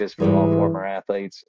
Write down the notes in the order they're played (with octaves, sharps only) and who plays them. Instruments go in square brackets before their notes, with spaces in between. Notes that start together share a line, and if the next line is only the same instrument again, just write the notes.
[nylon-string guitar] G#2 G3 G#3 [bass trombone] E3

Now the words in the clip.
is for all former athletes.